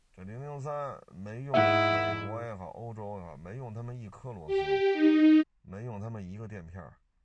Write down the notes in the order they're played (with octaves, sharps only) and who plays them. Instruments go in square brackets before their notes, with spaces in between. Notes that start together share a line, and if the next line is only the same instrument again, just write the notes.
[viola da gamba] G#2 E4 [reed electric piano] E5 F#5
[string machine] G4
D#4